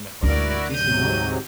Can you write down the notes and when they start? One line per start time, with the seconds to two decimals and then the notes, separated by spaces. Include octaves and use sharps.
0.23 D2 D4 E4 F#4 A#4 D5
0.73 G#2 C3 F#3 G6 D#7